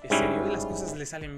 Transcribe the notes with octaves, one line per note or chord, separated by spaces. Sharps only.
G#2 G3 C#4 E4